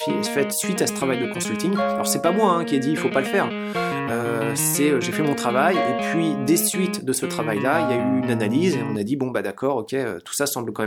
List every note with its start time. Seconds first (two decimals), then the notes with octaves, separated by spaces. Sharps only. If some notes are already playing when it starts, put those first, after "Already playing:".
Already playing: A#4 D#5 A#5
0.10 G#3
0.26 A#3
0.38 G#3
0.64 G#3
0.76 A#3
0.89 G#3
1.01 F3
1.13 A#3
1.24 G#3
1.35 F3
1.45 G#3
1.75 C#5 F5 C#6 F6
2.25 A#3
2.97 F3
3.12 G#3
3.26 A#3
3.43 F3
3.50 G#3
3.75 F3 A#4 F5 C#6 F6
3.91 C#3
4.08 A#2
4.25 C#3
4.41 C#3
4.58 D#3
4.75 F3
5.02 F3
5.13 G#3
5.24 A#3
5.49 G#3
5.74 A#3 C#5 F5 C#6
5.99 G#3
6.74 G#3
7.23 F3
7.40 D#3
7.56 C#3
7.73 A#2 D#5 G#5 C#6 F6
7.99 G#2
8.23 A#2
8.73 C#3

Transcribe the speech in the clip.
faite suite à ce travail de consulting. Alors c'est pas moi hein, qui ai dit il faut pas le faire. c'est j'ai fait mon travail et puis des suites de ce travail-là, il y a eu une analyse et on a dit bon bah d'accord, ok, tout ça semble quand